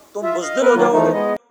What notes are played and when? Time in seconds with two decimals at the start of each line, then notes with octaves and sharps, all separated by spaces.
0.23 F4 E5
0.42 D#5 F5
0.61 B3 A#4 B4
0.75 D#3 F#3 A#3 F4
0.92 E2 F3 A3 D#4
1.13 G#3 B3 D#5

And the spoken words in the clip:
تم بزدل ہو جاؤ گے۔